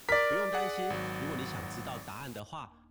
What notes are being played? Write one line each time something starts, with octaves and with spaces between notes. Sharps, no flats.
A#4 D5 B6
G#4 F#5
G#1 F#3